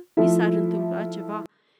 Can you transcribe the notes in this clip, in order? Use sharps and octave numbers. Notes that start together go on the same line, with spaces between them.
F3 A3 E4 A4 E5